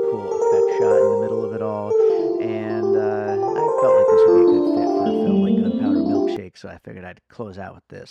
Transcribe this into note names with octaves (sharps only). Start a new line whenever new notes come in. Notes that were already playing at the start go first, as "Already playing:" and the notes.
Already playing: G4 A#4
A4
A#4
G4
G4
A#4
C5
A#4
A4
G4
F4
E4
F4
G4
G4
G4
G4
A4
A#4
C5
C5
A#4
A4
F4
D4
E4
F4
G4
F4
A3
G3
A3
A#3
C4
D4
E4
F4
G4